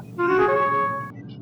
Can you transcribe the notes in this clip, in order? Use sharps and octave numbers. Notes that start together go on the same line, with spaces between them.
F4
F#4
G#4
C#5